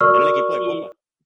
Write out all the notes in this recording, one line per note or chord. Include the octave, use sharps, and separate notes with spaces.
F#4 A#4 D5 C#6 E6 F6